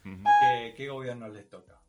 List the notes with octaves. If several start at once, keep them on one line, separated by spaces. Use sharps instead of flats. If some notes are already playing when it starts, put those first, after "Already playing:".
G#5